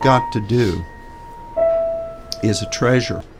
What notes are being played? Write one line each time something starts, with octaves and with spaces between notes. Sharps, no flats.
A#5
E5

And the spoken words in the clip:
got to do is a treasure